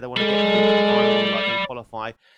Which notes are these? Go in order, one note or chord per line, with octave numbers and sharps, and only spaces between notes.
G#3 A4 D5 B5